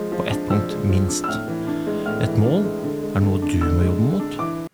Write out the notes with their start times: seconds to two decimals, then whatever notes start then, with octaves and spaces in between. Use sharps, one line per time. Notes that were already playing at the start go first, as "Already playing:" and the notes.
Already playing: F3 G#3
0.12 F3
0.32 D4
0.50 F3 E6
0.70 G#3
0.89 F3
1.08 D4
1.24 E6
1.28 A2 F6
1.48 E3
1.67 D4
1.87 G#3
2.06 A2 F6
2.26 E3
2.44 D4
2.64 G#3
2.83 D3
3.03 G#3
3.22 D3
3.42 D4
3.61 D3 E6
3.81 G#3
4.00 D3
4.20 D4
4.39 E3 D6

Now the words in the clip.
på ett punkt minst. Et mål er noe du må jobbe mot.